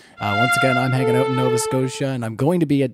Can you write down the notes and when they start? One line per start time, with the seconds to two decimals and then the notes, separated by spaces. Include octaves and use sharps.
0.23 F5
0.97 A4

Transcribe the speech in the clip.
uh, once again, I'm hanging out in Nova Scotia and I'm going to be at